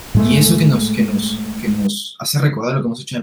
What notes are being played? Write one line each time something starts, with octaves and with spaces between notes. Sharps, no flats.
A2 G#3 A3